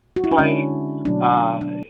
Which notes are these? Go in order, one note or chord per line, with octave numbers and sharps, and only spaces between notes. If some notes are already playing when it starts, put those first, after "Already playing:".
F#4
E4
D4
D3 G#3 C#4
B2 F#3 A3 D4
D4